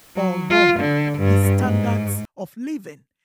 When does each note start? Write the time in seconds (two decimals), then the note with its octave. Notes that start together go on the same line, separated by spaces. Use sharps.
0.16 F#3
0.50 F4
0.80 D3
1.19 G2
1.59 G#2